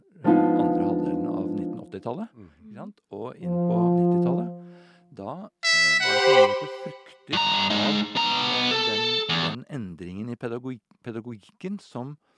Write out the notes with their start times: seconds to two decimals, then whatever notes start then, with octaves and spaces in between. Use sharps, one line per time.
0.24 F3 G#3 B3 D4 D#4 F4
3.43 F3
5.64 E5
6.01 G4 C5 F#5 B5
7.33 G2 A#5
7.70 G#3 D#4
8.16 B3 A#5
8.71 A4
9.29 E2